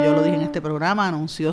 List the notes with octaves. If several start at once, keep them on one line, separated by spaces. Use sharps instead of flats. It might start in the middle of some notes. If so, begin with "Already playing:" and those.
Already playing: D4